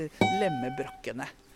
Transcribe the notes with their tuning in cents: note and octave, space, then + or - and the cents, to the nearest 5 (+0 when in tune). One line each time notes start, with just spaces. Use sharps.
F#5 +45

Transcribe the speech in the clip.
lemmebrakkene.